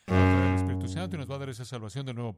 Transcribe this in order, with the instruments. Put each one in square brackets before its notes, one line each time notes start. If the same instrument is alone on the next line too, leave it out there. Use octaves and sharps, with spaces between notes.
[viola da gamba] F#2